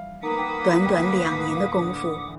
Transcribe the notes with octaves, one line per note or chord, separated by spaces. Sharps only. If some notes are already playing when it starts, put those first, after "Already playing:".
A#3 D#4 A#4 B4 F#5 A#5 D6 D#6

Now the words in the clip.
短短两年的功夫，